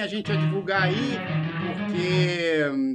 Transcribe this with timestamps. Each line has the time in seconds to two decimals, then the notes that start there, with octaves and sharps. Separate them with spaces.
0.25 D#3
0.77 D#3
0.94 C#3
1.10 F#3
1.27 D#3
1.44 E3
1.60 F#3
1.78 G#3
1.95 E3
2.11 D#3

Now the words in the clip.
a gente a divulgar aí, porque